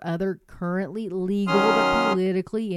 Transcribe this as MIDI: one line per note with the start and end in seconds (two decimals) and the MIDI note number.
1.47 2.13 51
1.47 2.13 54
1.47 2.13 61
1.47 2.13 84
1.47 2.13 87
1.47 2.13 89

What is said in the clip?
other currently legal but politically